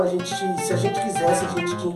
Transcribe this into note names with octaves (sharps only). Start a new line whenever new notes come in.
C#4
G4
A4
A#2
G4
D5
G4
E3
F#2
F4
G#2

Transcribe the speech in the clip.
a gente, se a gente quisesse, a gente tinha